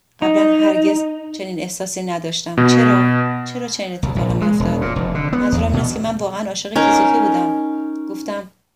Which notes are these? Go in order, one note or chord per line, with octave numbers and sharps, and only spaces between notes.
D#4
B2
C2
A#1
G#3
E1
A#2
F1
D3
B3
E2
B2
C#4 D#4 A#4